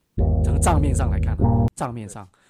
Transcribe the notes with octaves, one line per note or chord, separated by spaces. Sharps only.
G1 D#2
D#1 G2 A#2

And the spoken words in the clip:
从账面上来看呢，账面上，